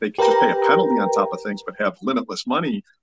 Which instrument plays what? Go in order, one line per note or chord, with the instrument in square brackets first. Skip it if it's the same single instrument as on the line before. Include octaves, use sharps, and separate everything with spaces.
[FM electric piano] G4 A#4 B4 G5 A#5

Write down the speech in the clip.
they could just pay a penalty on top of things, but have limitless money.